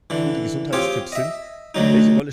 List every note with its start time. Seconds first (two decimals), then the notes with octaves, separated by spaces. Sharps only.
0.10 D3 E3
0.73 C4 F4 G4 G#4 C#5
1.12 D#5 E5
1.75 D2 D3 F#3 D#4